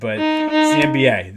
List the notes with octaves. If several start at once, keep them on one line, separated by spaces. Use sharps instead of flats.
D#4
D#4